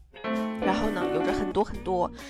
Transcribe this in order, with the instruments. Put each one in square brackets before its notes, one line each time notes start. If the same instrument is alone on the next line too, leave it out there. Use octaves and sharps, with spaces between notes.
[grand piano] A3 C4
B3 D4
D4 F#4
D4 F#4